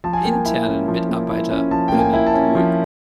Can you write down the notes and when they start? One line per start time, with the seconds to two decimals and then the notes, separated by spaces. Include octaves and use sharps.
0.04 F3 A5
0.13 G#5
0.23 A#3 G5
0.33 G#5
0.45 E4
0.67 C#4
0.88 F3
1.09 A#3
1.30 E4
1.51 C#4
1.71 F3 A5
1.88 A#3 G5
1.99 G#5
2.13 E4
2.26 A5
2.34 C#4
2.55 F3